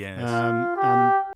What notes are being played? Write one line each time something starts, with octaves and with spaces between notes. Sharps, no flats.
F4
G4